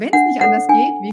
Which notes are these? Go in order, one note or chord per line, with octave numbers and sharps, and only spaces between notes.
D4 F#5
A4 C#5 F#5
D4 G#5